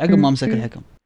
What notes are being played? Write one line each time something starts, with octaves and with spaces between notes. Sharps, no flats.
G3
A3